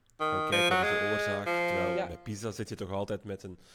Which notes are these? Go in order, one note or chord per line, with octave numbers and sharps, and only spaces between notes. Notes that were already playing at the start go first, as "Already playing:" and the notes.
D#3
F3
F#3
G#3
F3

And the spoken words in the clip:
Gaan kijken wat is de oorzaak. Terwijl bij PISA zit je toch altijd met een